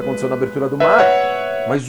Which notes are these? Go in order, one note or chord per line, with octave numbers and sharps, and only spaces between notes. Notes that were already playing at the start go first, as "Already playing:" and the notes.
Already playing: B1 G#3 B4
B4 E5
C#5 F#5